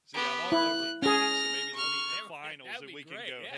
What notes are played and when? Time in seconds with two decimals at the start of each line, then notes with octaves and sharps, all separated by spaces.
0.14 B3 G4
0.52 E4 F#6
1.02 C#4 G#4 F6 A#6
1.74 C#6 F6